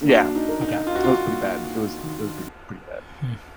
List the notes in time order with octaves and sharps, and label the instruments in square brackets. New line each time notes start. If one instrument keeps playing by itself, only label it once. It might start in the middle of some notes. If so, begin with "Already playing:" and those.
Already playing: [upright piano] A#3
[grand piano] D4 [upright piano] F#4
[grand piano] D#4
[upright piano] A#4
[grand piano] D#4
[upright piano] D#4 [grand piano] F4
[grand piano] F#4
F4
[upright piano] A#3
D#4
D#3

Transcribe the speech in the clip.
Yeah, Okay. it was pretty bad. It was it was pretty pretty bad.